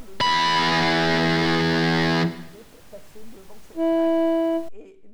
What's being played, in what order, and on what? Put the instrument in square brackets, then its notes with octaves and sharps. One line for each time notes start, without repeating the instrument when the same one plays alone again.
[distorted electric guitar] E2 B5
[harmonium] E4